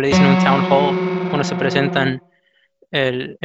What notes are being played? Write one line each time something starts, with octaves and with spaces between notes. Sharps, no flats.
F3 F#3 F#4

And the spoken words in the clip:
le dicen un town hall, cuando se presentan el,